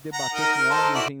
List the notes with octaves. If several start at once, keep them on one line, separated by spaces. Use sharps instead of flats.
F#5 A#5
D#4 A#4 D#5
A#4
D#4 A4 C5
E4 F#4 D5